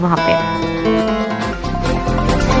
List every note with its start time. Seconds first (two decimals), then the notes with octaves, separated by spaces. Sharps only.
0.17 E3 E4
0.40 G#2
0.62 E3
0.85 A3
1.07 G#3 G#4
1.30 A2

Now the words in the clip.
वहाँ पे।